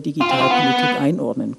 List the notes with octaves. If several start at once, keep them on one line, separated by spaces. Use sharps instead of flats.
F4
C4
F4
B3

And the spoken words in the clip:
Digitalpolitik einordnen